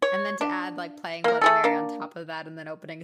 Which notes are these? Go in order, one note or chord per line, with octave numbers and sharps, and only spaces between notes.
C#5
D4
A#3 A#4
A3 G#4 A4
A#3 D4